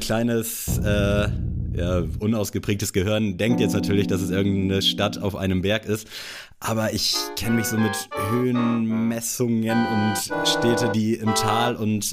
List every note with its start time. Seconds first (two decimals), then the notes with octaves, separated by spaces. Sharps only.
0.68 E1 A#1
3.49 F3 B3 D4
7.14 D4 F4 G#4
7.45 B2 F3 B3 F#5
7.78 G4 A#4 C5 G#5
8.12 C#4 A4 D5
8.55 D#3 C#4 D4 C#5 D#5
8.89 F#2
9.69 G2 F3 G5 B5 F#6 G6
10.30 D#3 E3 D4 B4
11.26 A3 G4 E5 B5